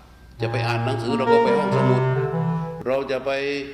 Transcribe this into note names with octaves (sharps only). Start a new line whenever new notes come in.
A#2
A#3
A#4
G3
C3
D3
E3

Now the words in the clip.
จะไปอ่านหนังสือเราก็ไปห้องสมุดเราจะไป